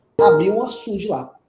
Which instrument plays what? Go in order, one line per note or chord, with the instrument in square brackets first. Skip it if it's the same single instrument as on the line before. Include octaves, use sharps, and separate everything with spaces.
[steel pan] A#4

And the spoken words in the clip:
abriu um açude lá.